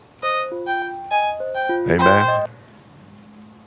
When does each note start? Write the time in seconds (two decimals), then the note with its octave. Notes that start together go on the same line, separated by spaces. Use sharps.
0.23 C5 D#5
0.52 F4
0.67 G5
0.82 G5
1.11 D#5 G#5
1.40 C5
1.55 G5
1.69 F4
1.99 C5 G5
2.28 D#5